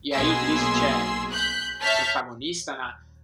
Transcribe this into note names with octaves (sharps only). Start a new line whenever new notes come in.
B1 B2 A#3 G#4 C6 E6
F#6 G6 B6
C#5 E5 A5 F6 G6 B6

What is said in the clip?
E aí o Drizzt é, enfim, protagonista na,